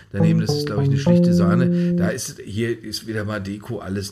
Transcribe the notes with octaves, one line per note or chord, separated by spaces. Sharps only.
E3
D3
C#3
F3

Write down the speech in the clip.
Daneben, das ist, glaube ich, eine schlichte Sahne. Da ist, hier ist wieder mal Deko alles.